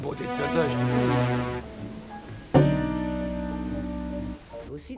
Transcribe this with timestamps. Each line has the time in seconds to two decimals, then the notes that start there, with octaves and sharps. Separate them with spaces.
0.11 B3
0.58 B2
2.54 B1 D3 F#3 C4 D4 D#4 D5